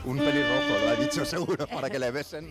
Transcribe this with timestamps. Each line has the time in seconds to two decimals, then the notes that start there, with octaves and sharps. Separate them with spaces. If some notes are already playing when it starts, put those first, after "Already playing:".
0.17 D4 D5